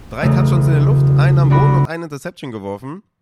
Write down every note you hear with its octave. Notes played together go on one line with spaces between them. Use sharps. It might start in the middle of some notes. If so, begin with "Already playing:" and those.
E1 B1 C#3 A3
D2 D4 F#4 B5 A#6